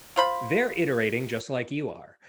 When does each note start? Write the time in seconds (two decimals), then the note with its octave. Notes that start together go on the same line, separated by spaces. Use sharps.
0.16 F4 C5 B5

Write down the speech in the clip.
they're iterating just like you are.